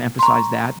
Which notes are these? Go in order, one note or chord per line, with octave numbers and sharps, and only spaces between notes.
A#5 C6 C#6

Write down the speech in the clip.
to emphasize that,